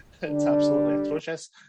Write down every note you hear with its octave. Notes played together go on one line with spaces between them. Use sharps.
D3 G3 D4